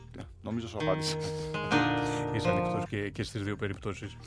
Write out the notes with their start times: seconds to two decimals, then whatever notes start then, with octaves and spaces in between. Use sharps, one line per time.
0.80 D#3
1.54 G#3
1.71 A#2 D3 D4 D#4 A#4 D#5
2.45 F3